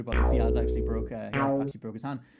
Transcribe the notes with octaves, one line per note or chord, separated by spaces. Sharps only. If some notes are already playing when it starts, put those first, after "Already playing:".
B1
C#3